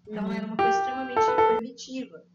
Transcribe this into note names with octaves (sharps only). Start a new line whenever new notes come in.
G4
A4
B4
A4